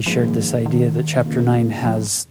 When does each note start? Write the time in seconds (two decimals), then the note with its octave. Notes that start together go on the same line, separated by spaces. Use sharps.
0.06 G#2 D#3 F3 A#3
0.66 D#3
1.25 F2 C#3 F3 A#3
1.85 F3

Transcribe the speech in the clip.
shared this idea that chapter 9 has